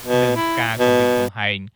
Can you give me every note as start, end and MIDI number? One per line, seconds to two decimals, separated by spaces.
0.07 0.35 47
0.36 0.64 64
0.79 1.25 47